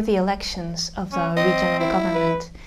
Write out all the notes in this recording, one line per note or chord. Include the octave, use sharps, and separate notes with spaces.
C#4
C4 D#5
E4
B4